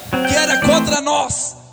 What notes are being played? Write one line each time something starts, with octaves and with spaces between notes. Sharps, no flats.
F#3 C4
G5
G5
G5
E3 A3 C4 D5
C5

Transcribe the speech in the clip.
que era contra nós